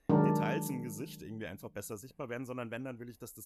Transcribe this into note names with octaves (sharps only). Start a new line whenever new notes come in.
D#3 F#3 G#3 D4 A#4